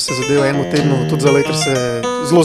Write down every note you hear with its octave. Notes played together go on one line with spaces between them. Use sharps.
C5
A4
D#4
F2
D#2
A#4
D#3
F5
D#5
B3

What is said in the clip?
se zadeve eno tedno tudi za Lakers zelo